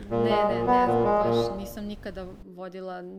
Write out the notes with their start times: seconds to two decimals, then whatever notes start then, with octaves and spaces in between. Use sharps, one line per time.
0.11 A#2
0.29 G#3
0.48 A#2
0.67 B3
0.86 A#2
1.04 G#3
1.23 A#2